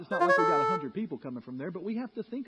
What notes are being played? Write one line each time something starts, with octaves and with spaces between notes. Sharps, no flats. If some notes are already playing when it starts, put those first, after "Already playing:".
C5
F4
C#5
A4